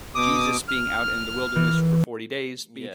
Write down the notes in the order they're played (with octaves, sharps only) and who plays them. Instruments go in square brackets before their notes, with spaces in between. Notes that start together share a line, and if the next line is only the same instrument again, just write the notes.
[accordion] B2 D6 D#6
F6
[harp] E3